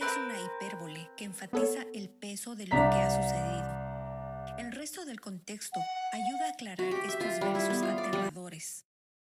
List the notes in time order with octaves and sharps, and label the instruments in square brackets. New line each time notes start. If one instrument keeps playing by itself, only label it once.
[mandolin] C4 A#4 B4
[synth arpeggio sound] B3 A4 C#5
[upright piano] C2 D4 A#5 B6
[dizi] F#5
[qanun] F#4
G4
E5
F4
G3
E4
B3
F4
D5
G3